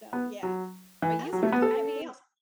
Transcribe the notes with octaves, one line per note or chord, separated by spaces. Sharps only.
B3
F#3
E3
F#3
A3
B3
A4